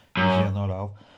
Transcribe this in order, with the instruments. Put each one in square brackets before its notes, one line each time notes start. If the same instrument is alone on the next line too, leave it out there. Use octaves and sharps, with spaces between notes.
[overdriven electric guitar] F#2